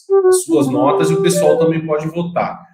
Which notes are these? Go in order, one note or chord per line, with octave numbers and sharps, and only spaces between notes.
G4
F#4
E4
D4
C4
D4
G4
D5
C5
B4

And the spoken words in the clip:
as suas notas, e o pessoal também pode votar.